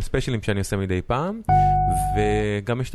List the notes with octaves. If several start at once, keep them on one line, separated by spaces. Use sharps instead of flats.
G1 F#5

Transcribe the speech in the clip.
ספיישלים שאני עושה מדי פעם, וגם יש את